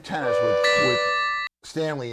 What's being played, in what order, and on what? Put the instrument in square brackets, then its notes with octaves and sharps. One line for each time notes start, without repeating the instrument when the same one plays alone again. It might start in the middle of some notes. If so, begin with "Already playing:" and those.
[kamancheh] B4 D5
[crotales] D6 A6 B6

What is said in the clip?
tennis with with Stanley